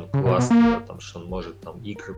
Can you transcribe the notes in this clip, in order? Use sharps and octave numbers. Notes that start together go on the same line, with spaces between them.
C#3
B2
B2
A#3